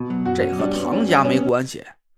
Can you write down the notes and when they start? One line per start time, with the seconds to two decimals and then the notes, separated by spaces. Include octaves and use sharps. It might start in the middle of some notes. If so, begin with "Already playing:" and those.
Already playing: B2
0.10 F#3
0.25 F#2 F#4
0.42 C#4
0.59 G3 D4
0.75 B3
0.91 G3 C#4
1.09 G3
1.24 B3 C#4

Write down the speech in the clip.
这和唐家没关系。